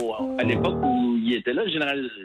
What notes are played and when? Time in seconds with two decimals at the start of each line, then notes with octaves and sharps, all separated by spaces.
0.19 C4
0.43 A2
0.55 D#1
0.83 F#5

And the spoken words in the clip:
à l'époque où il était là, le général